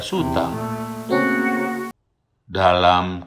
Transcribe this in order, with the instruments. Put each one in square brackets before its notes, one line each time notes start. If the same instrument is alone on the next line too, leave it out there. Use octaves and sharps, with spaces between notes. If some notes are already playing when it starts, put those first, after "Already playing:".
[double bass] E2 C3
A#2 A3
[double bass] C#3 A#3 [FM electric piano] A3 C4 C#4 [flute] F#4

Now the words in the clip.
Sutta. Dalam